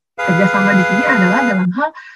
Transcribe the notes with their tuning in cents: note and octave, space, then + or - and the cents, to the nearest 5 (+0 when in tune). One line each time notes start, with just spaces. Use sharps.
G#4 +0 B4 +5 F5 +0